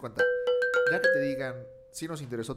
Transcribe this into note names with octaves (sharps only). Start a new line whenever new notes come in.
B4 G6
B4
G6
B4 F6
G6
C5 G#6